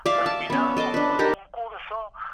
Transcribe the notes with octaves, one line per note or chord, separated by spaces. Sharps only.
D5 E5 F5
A5
B3 C#4
A4 D#5 C6 D6
D4 B4
D#4 G4 A4 A#4